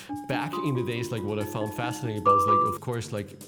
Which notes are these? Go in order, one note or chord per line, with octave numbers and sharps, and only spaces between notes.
D4
D4
F4 C6 D#6
F4
F4
F4
D#4
D#4
D#4
D#4
B4 B5 D6
F4 B5 D6